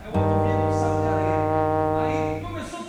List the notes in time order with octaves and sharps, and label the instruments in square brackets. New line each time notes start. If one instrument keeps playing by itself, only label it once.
[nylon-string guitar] G2 [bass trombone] D#3